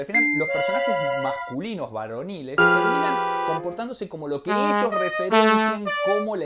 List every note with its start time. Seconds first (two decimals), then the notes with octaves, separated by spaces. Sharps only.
0.14 D4 C7
0.47 C#5 F5 B5
2.58 F3 G4 G#4 B4 F6
4.48 G#3
4.92 D#5
5.31 A3
5.87 D5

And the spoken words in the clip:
al final los personajes masculinos, varoniles, terminan comportándose como lo que ellos referencian como la